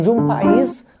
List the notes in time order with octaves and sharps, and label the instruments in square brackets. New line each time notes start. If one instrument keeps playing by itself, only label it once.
[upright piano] D3
G3 D4 F4